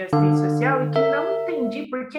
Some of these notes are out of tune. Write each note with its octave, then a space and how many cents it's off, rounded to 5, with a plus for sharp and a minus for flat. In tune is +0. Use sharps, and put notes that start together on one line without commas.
D3 +30 F5 +0
A#4 -15 E5 +5